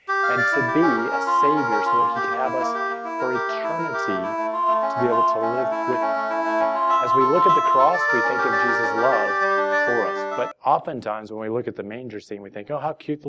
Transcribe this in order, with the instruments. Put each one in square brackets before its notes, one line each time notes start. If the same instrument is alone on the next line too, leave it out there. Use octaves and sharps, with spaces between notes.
[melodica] G4
F5
D5
E4
G4
C#4
A#4
C#4
F4
C#4
A#4
C#4
F4
A#3
G4
A#3
E4
A#3
G4
A#3
E4
A#4
G4
A3
E4
A#4
G4
A3
E4
A3
F4
A3
C#4
A3
F4
A3
C#4
A3
E4
A3
C#4
A3
E4
A3
C#4
F4
E5
F4
A4
F4
E5
F4
A4
D5
A#4
C#4
G4
D5
A#4
C#4
G4
D5
G4
G3
D4
D5
G4
G3
D4
E5